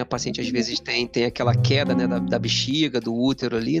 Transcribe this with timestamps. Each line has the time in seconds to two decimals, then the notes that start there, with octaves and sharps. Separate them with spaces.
1.41 G#2 B2
1.81 F#3 C4 C#4
2.28 A#2